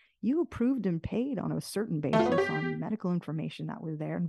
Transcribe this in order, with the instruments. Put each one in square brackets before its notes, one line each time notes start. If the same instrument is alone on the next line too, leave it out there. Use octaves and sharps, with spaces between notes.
[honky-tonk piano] A3
F4
B3
C#5
G4